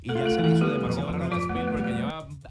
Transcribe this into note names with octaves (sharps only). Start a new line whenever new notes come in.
A3 A4
F4
A3 A4
E3
A3 A4
G3 B3 G4
F2
F2
F2 F3 F4
A3
B3
A3
G3
A3